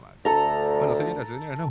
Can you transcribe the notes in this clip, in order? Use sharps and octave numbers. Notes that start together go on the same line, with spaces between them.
D2 A4 A#5